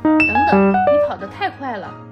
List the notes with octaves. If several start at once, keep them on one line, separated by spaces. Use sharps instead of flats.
D#4
E7
G#5
G3
F#5
D5